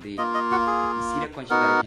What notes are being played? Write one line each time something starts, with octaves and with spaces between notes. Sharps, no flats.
A#3 F4 D#5
D#5
F#4
G#4
B3 D#4 F#4 A#4